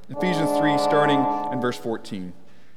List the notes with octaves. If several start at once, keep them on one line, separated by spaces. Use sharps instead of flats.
G#2 D3 D4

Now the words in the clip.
Ephesians 3, starting in verse 14.